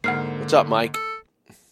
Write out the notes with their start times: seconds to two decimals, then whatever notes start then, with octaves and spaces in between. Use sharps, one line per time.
0.04 G#2 D3 A#3 F#5 F6 C7
0.94 A4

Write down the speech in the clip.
What's up, Mike?